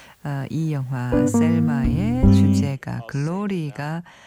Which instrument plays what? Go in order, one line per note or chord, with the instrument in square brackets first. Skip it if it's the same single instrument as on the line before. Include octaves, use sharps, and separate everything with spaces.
[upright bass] G#2 [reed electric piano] B3 D4 B4
[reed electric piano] A#3
[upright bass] E1 D4
[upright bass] G2 G#3 [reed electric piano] G3 C4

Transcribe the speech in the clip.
아, 이 영화 셀마의 주제가 글로리가